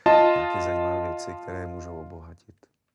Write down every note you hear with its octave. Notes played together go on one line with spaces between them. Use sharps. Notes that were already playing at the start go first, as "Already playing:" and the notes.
F4 D#5 A5